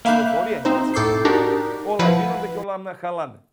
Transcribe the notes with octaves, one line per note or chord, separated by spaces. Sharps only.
A#3 E5 F5 B5 F#6 G6
C4 D#4 C5
A2 A4 D6 G6 C7
D4 D#4 F#4 G4 A#4
F3 E4 B4 F#5